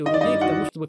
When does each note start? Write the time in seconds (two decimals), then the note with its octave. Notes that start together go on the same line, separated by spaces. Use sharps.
0.05 D#3 D#5
0.14 D5
0.21 G2 D#4 D#5
0.41 D#3 F#4 F#5